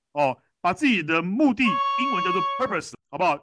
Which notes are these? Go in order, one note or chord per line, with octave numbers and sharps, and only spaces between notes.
C#5 C#6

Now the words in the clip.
哦，把自己的目的，英文叫做 purpose，好不好？